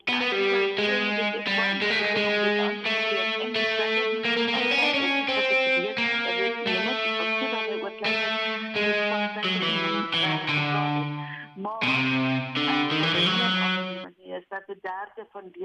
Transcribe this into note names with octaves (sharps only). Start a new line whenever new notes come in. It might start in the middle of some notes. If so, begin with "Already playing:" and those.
B3
B3
G3
G#3
G3
G#3
A3
G#3
G#3
A3
A3
A#3
A#3
A#3
C4
B3
C#4
D4
C#4
C4
A#3
A3
A3
G#3
F#3
E3
E3
D#3
D3
B2
C3
D3
D#3
E3
F3
F#3